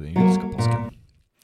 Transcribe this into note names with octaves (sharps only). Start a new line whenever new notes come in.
F#3 A#3
A#2